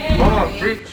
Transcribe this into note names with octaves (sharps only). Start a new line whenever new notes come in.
A3
F4
G#3
D4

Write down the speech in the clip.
Yes.